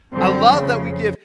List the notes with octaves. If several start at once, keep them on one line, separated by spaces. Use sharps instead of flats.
F#2 D3 G3 C4
F2 C#3 F3